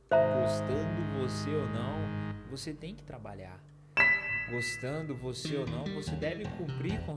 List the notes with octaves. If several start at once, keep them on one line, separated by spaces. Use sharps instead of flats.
G#2 D#3 C5 E5 A#5
B6 E7
D#3
D#2
G3
D#2
E3
E1
C3
E2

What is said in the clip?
gostando você ou não, você tem que trabalhar. Gostando você ou não, você deve cumprir com